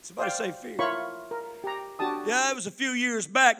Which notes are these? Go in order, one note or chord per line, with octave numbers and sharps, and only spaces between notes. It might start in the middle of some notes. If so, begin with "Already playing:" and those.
C5 D5 F5 G5
E4 F4 A#4 C#5 B5 C#6
A#4
G4 A#5
D4 F#4 G4 A5 D#6